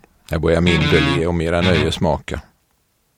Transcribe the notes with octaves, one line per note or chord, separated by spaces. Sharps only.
F#3
D3
C#3
G#2
G#2